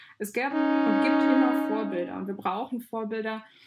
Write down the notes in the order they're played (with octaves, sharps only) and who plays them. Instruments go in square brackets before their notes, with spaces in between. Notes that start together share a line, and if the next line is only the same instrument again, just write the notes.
[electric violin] C#4 D#4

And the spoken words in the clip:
es gab und gibt immer Vorbilder und wir brauchen Vorbilder,